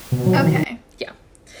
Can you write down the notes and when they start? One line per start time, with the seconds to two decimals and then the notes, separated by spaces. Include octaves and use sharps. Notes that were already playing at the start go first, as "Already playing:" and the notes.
0.12 B2
0.26 F#3
0.36 E3
0.46 D#3